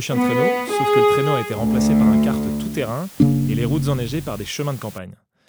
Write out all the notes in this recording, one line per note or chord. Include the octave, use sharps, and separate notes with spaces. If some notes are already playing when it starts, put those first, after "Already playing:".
B3
G#4
D2
F#1 C#3 A#3 D4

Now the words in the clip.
chien de traîneau, sauf que le traîneau a été remplacé par un kart tout-terrain et les routes enneigées par des chemins de campagne.